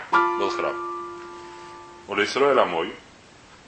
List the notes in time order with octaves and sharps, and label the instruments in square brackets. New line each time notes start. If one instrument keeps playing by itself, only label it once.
[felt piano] F4 A5 B5 D6 F6